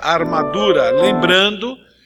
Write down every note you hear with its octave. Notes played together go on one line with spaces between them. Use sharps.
B2 A3 D4 D5
C5
C3 E3 B3 D4 A4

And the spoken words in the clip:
armadura, lembrando